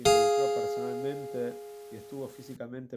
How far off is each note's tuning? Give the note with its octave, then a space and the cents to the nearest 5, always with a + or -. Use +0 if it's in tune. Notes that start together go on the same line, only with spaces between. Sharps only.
G#4 +0 F5 +0